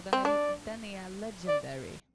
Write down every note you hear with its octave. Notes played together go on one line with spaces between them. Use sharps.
C4
D4 D5
D5